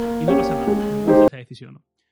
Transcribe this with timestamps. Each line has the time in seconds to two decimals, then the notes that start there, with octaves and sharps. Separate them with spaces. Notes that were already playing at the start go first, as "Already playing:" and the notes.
Already playing: A#3
0.28 C#4 G4 C#5
0.67 G#3
1.07 D#4 G4 C5